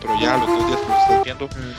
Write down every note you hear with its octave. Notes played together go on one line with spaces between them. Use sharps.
A5
D#4
A5
F4
F4
G#4
G5
G4